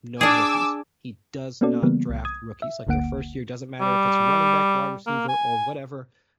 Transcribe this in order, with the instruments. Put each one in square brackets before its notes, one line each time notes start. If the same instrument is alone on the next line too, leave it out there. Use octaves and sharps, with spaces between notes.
[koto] D4 G#4 [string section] G#5 D6 E6
[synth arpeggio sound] A#3 B3 C#4 F#4 A4 D5
C#3 E3 G3 A#3 B3
C2
D#6 G#6
E5
G1 D2 D3 A#3 F#5 D7
[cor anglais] G3
A#3
G#5